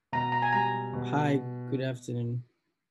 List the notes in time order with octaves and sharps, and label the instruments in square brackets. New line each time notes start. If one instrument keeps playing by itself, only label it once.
[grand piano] B2 [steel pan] A#5
[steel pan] A#5
G#5
[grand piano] G3 [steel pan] A#5
[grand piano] B2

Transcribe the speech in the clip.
Hi, good afternoon.